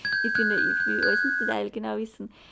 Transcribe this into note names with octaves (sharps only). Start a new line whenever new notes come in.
G#6
G6
F#6 G#6
G6
G6
F#6 G#6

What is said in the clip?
ich bin ich will alles ins Detail genau wissen.